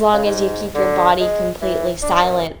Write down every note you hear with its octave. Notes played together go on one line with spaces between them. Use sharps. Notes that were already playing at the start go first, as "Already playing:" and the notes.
C#3
G#2
D3
G#3
E3
D4
F#2